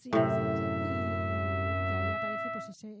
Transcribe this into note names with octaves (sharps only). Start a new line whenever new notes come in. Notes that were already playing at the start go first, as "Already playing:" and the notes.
F#2 A2 C3 E5